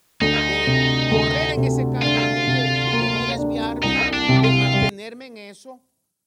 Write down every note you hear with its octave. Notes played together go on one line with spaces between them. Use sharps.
D2 D#4
C3
D2
C3
D4 F4
C3
A#3
D4
C2 D#4
D4
C3
F4
G3